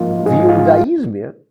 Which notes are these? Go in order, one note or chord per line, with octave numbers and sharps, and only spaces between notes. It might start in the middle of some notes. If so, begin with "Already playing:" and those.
Already playing: G#2 F3 A#3 F4
G#2 G#4
F4